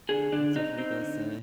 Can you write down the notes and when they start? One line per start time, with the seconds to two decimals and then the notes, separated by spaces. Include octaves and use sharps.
0.09 D3 G#4
0.32 D3 D4
0.55 C4 D#4
0.78 C4
1.01 D3